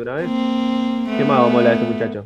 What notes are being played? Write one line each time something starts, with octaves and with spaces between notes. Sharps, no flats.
A#3 C4
A3 B3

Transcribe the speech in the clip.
una vez. ¿Qué más vamos a hablar de este muchacho?